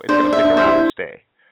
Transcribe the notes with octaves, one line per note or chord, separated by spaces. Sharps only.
D4 C5
D4
E5
D4
C5
E4